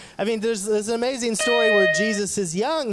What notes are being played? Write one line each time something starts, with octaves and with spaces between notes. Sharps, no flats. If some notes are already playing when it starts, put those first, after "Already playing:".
D#5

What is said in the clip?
I mean, there's, there's an amazing story where Jesus is young.